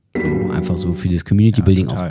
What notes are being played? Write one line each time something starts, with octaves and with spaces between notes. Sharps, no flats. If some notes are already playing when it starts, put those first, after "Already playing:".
G2 F#3 G3 A#3 B6